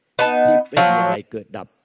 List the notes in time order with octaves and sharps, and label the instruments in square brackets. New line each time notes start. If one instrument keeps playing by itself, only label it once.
[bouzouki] B3 D#4 A5
F3 F#3